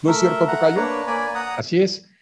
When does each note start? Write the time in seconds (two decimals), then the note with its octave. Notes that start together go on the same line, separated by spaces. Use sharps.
0.07 A3 A#4 E5
0.48 F#5 A#5
0.76 A#3 D4 B4 C#5
1.07 A#3 D5 G#5 B5
1.35 F#5 A#5 D#6